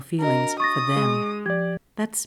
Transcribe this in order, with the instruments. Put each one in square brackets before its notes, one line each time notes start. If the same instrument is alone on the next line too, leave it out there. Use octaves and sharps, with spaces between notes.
[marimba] D4 F#4 D#5 [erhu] A#4
[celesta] C#6 A6 A#6 [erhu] D#6
[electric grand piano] G#3
[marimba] F3 [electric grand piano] G4 D5 [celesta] G#6